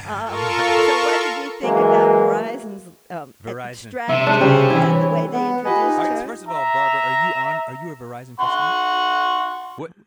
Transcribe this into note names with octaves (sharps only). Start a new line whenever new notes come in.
F4 A4 A#4 C#6
E3 F#3 G#3 A#3
C3 E5
G#3 D4
C#3 G3 C4 C#4
E3 E4
C#5
B3
F4 G4 B4 D#5 G#5
D#4
E5 A#5
F#5 C6 C#6